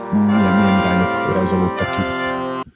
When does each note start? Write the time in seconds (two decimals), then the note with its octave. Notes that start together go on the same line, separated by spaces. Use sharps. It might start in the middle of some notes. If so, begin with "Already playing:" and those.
Already playing: A#2 G3 A#3
0.29 A2 G3 C4 D5 F5
1.77 C3 F3 C4 D5 F5